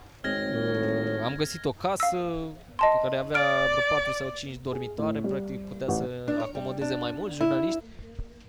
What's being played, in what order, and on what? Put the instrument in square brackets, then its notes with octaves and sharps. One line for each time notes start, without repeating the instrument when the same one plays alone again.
[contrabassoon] G#1 [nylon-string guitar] G#3 C4 [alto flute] C#5 [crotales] F6 G#6 A#6
[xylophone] F5 E6
D#5 A5 C6
[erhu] D5 [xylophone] F6 D7
[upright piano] G#4
A2
G3
A1
[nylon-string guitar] D4
C#5
G3
D4
E4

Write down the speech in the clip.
Uh, am găsit o casă care avea vreo 4 sau 5 dormitoare, practic putea să acomodeze mai mulți jurnaliști.